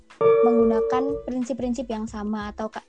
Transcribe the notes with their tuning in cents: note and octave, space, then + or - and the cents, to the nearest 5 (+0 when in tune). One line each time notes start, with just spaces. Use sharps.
A#4 -40 C#5 +45 D6 +0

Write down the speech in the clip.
menggunakan prinsip-prinsip yang sama atau